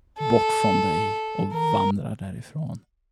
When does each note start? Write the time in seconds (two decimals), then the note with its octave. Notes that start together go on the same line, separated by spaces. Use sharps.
0.19 A4
1.52 A#4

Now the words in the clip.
bort från dig och vandrar därifrån.